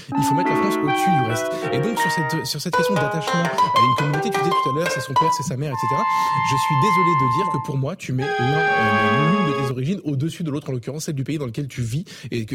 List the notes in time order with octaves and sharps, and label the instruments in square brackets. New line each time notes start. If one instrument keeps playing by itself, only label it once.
[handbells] C#4 A5
[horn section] C3 G#3 A3 [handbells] D#4 F#4 B6
[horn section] G5
B4 E5
F3 C4 A#4
[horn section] D#3 [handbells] A#5 A#6
[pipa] B4
G#3
C4
C3
B5
C6
B4
G4
G4
C6
C5
B5
[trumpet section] A5 A#5 C6
[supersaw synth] G#4 G#6 [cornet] G5
[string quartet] A3 C#5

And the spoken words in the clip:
il faut mettre la France au-dessus du reste. Et donc sur cette sur cette question d'attachement à une communauté, tu disais tout à l'heure, c'est son père, c'est sa mère, etc. Je suis désolé de dire que pour moi, tu mets l'un, euh, l'une de tes origines au-dessus de l'autre, en l'occurrence celle du pays dans lequel tu vis et, que,